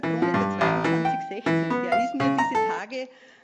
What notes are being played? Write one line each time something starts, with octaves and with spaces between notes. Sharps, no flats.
E3
F3
G2
A1
E3
G5
E3
B3
F5
C#3
A#5
A4